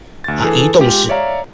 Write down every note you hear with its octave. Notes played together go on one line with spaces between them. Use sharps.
D2 A6
E3 G#4 A4
G#3 F4 G4
C#5 D5 E5 F5 A#5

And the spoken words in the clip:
啊，移动式